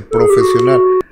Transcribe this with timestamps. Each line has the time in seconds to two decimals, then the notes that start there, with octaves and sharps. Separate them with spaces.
0.11 A4
0.20 G#4
0.30 G4
0.41 F#4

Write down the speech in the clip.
profesional.